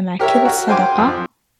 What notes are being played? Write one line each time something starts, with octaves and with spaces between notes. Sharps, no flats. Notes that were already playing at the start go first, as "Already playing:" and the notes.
G4 A#4 C#5 E5
F#4
C5 F5 G5 G#5 C6 D6
F2